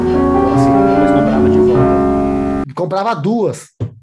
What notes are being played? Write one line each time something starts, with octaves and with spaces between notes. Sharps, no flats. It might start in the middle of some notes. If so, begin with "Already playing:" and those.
Already playing: E2 F#3
C#4
G4
C#3
G3
D4
A3
F#2
F#3
C#2